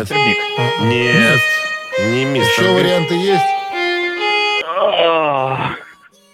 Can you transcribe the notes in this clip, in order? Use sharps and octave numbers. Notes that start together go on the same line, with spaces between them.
G#4
A#4
D#5
C5
A#4
G#4
G4
F4
G#4